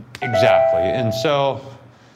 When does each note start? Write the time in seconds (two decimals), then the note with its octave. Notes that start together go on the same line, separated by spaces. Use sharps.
0.22 F#5
0.33 E5
0.45 G5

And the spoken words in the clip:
Exactly. And so